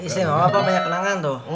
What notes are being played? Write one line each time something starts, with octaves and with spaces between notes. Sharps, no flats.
D#5
F#6
F5
G5
E6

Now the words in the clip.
Istimewa apa banyak kenangan tuh?